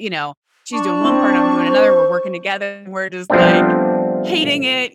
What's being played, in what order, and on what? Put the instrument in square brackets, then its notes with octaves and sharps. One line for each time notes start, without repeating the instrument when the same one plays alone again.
[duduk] D4 [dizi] C#6
[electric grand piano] C4 E4
[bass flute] C5
[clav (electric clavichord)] F3 G3 A3 B3 C4 D4